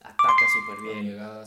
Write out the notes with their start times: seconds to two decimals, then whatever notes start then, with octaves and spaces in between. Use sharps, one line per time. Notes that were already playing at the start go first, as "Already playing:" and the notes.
0.19 D6
0.29 C6
0.38 C7